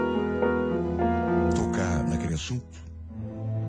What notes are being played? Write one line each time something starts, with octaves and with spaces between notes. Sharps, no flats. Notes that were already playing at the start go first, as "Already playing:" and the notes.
Already playing: G#3 B3 F#4 A#4
G#3
B3 F#4 A#4
F3
A#3 F4
F3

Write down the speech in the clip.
tocar naquele assunto.